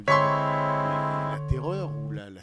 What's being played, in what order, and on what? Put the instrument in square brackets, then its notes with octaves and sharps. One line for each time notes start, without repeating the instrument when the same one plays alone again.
[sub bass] D3 [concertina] G#3 C4 E4 [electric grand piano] C#5 [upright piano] C6 C#6 B6